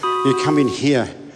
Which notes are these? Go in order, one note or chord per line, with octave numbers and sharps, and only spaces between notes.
F#4 B5 D#6
F#4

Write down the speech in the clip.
you come in here